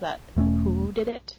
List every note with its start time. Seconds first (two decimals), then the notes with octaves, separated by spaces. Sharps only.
0.36 E1 A3 C4 C#4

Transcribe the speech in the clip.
That who did it?